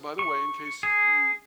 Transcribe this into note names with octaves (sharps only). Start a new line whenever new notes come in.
C#6
G#4